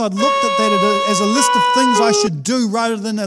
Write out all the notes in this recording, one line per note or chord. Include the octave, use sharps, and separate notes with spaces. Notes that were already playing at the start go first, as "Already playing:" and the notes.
C#5
B4
G#4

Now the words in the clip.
I'd looked at that as a list of things I should do rather than a